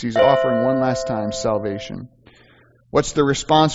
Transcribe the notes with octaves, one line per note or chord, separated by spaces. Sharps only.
C5 E5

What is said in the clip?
He's offering one last time salvation. What's the response?